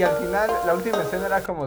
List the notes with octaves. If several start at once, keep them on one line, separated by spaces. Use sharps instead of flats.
D4 A#4
F4 A#4
D#4 G#4
A#4